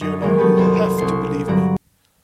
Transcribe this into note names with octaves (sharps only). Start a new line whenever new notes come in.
F#2 D#4 A#6
D#3 E3 F#3 G#3 A#3 A#4
F#3 A3 B3 G4 B4
F#1 C2 C5
C2 C7
G2 D3 F#3 D5 F#5 A#5